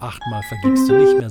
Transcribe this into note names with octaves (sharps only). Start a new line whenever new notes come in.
G#5
B6
C4
G4